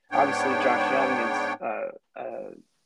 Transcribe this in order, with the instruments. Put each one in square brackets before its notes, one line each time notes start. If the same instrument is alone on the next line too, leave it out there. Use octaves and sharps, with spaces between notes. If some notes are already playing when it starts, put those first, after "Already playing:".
[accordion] G#2 B3 D4 C#5 G5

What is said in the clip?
Obviously, Josh Jung is uh, uh,